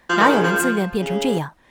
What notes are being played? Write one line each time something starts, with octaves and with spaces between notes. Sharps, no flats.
F3
D#3
C#3
F3
F3
C#3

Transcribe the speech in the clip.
哪有人自愿变成这样？